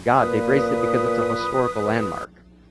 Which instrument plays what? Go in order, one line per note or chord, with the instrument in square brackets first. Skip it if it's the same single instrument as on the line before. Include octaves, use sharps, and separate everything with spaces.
[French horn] A#2 [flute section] B4 D#6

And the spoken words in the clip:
God. They've raised it because it's a historical landmark